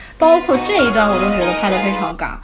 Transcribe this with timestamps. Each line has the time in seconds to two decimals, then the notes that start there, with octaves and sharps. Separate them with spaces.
0.19 B3 F4 B4
0.49 B3 D#4 F#4 C#6
0.78 G#4 C#5 F#5 F6
1.08 B3 F4 G#4 B4 D#5 D#6
1.38 D#4 A#4 D#5 G#5
1.67 F4 G#4 B4